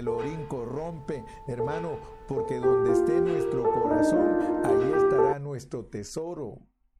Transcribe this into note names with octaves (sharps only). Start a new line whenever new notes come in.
A4
A4
A4
G4
F4
G4
A#4
A4
D4
D#4
F4
F4
G4
G4
A4